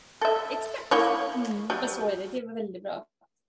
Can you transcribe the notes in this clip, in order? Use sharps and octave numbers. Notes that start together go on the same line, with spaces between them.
A4 E5
A#3 E4 C#5
F#3 G3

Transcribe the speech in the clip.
Exakt. Men så är det. Det var väldigt bra.